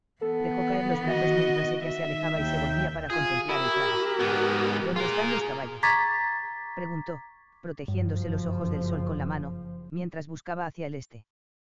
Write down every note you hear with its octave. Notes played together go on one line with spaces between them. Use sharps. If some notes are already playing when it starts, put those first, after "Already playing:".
E3 B3 A4
D#3 F#4 D#5
E5
D#2 G5
F4 G#4
E4 G4 A#4
G#2 B3
F4 G#4 A#4
A#5 C#6 D6 G#6 A6 B6
F#1 G2 F3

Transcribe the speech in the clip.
Dejó caer los brazos mientras ella se alejaba y se volvía para contemplar el prado. ¿Dónde están los caballos? preguntó, protegiéndose los ojos del sol con la mano, mientras buscaba hacia el este.